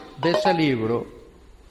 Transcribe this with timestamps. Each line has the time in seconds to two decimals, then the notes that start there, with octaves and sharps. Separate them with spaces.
0.23 B5
0.34 D#5
0.45 G#5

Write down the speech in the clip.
de ese libro